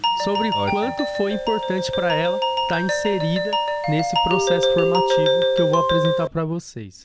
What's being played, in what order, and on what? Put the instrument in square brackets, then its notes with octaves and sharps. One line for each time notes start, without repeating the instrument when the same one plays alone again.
[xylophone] A#5
D5
A#5
A#5
G5
D5
D5
D5
C5
A#5
C5
C5
C5
A#5
C5
A#5
A#5
G6
D5
A#5
D5
D5
A#5
D5
F5
F5
A#5
G4
C5
C5
G4
A#5
C5
C5
C5
C5
C6
C5
C5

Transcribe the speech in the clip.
sobre quanto foi importante para ela estar tá inserida nesse processo formativo que eu vou apresentar para vocês.